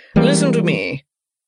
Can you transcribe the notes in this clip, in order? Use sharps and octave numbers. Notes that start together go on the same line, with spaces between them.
E3 G3 G#3 A#3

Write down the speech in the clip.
"listen to me.